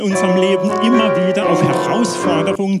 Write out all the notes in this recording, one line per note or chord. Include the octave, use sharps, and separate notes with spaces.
F#3 E4 D5
G#3 F#4
C#4 G4 A#4
D#3 F3 F#4
F3 A3 B3
G2 A#3 C5